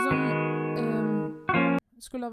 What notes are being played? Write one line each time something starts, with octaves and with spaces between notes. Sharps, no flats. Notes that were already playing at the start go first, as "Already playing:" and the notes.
Already playing: F#4
D#3 G#3 B3
F#4
F3 A#3 C#4 F4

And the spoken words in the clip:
som um, skulle